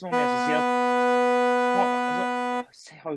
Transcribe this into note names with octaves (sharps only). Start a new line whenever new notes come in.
B3 B4